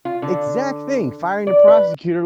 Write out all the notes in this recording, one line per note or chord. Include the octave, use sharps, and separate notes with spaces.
F4
D3
D5
B4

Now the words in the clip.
exact thing, firing a prosecutor